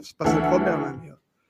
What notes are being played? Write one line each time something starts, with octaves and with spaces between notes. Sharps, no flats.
D2 E3 A4 E5 F#5